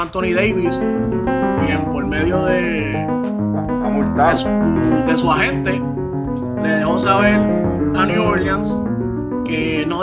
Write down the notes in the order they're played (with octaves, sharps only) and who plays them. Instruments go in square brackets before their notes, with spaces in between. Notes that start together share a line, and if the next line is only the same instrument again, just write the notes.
[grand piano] A3
A#2
F#3
C4
A3
A#2
F#3
C4
G3
F#2
D#3
B3
G3
F#2
D#3
B3
G#3
G#2
D#3
B3
G#3
G#2
D#3
B3
G#3
E2
B2
C4
G#3
E2
B2
C4
B3
C#3
F#3
C#3
B3
C#3
F#3
C#3
B3
B2
G#3
D#4
B3
B2
G#3
D#4
F3
F#2
D3
G#3
F3
F#2
D3
G#3
B3
A#2
F#3
D4
B3
A#2
F#3
D4